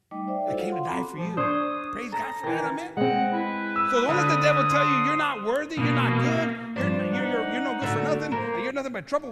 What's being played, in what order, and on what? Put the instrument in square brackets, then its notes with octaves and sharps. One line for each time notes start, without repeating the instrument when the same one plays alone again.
[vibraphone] G3 A3 D#4 D#5 G5 D6
C5 D5 E5 G5
E4 F#4 A4 C#5
F4 F5 F#5
C6
C4 F#4 A4 A#5 B5 D6
[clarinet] F3
[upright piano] D4 [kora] C5 C#5 [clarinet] D#6
[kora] A4 [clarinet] A#5
[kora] D#3 E3
[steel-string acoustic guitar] G#3 C4 [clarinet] F#5
[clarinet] E4 [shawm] B4
[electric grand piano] E6
[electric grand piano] D3 [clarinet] D#6
[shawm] C6
[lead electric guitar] B2 [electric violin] A#3
[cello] G2 F3 [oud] D4 C5
[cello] D#4 F#5
[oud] D3 A3 F#4
[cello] A#3 C5 [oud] A#4